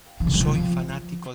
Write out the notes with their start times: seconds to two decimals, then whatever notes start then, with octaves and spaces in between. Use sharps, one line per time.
0.20 E3
0.27 C#3
0.34 G3
0.41 F3